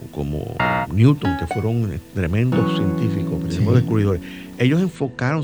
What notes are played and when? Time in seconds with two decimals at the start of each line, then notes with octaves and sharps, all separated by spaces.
0.60 B1 F5 A#5
1.25 C#4
1.51 F#5
2.52 E3 F#3 C#4 C#5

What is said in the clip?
como Newton, que fueron tremendos científicos, tremendos Sí. descubridores. Ellos enfocaron